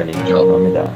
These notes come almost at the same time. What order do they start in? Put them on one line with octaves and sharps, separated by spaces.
F#2 F#3 A#2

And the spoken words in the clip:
ali, Que é o o- nome da.